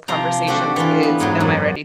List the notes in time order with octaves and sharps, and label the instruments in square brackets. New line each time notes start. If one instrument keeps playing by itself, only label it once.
[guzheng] C3 F3 A#5
A3 C4 D4 F#4 G4
E3 F4
B3
G#2 F#3
F#2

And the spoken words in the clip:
conversations is am i ready